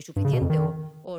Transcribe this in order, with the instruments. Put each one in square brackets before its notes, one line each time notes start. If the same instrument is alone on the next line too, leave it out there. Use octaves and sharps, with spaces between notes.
[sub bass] G2
C#3
B2
F2
D#3